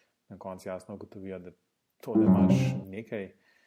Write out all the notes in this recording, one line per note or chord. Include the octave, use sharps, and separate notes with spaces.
A2
F#2
F#2
C3